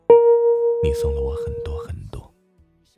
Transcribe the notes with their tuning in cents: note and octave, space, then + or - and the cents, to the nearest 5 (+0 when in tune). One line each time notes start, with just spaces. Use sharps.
A#4 +10